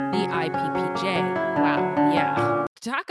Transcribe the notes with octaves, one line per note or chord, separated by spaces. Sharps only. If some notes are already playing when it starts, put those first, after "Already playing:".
Already playing: C#3
F#3
F#4
C#4
F#3
A#3
F#3
E4
D3
F#3
D3
C#4
A#2